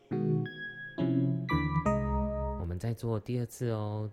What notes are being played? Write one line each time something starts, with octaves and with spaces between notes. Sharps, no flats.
B2 D#3 G#3 F#4
G#6
C3 F3 C#4 E4
D#2 D3 E3 B5 D6 B6
C2 G#3 D#5 A#5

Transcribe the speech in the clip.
我们再做第二次哦。